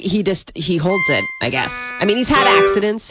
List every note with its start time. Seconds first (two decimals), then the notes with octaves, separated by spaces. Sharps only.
0.90 C6
1.56 B3
2.36 G3 B3 D5